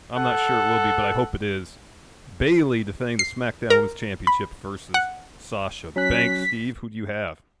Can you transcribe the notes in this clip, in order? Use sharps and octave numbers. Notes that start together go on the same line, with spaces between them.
A4 F#5
C7
A#4
B5
F#5
F#3 C#4 F#6 B6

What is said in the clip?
I'm not sure it will be, but I hope it is. Bayley defending the SmackDown Women's Championship versus Sasha Banks. Steve, who do you have?